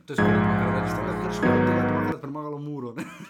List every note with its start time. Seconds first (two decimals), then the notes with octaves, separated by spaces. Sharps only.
0.18 A#1 G#2 F3 G#3 G#6
1.43 G#2 D#3 F#3 B3 D#4 G#6